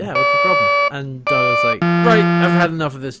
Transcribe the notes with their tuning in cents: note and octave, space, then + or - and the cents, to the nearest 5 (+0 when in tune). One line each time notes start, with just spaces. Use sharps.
D5 -40
D5 +5
F3 -30